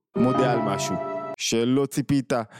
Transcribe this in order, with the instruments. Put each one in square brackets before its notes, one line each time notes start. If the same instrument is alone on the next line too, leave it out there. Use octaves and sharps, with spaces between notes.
[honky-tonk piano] G3 [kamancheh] D#5
[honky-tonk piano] C#3
[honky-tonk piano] C#3 [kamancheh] E5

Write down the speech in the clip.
מודה על משהו, שלא ציפית,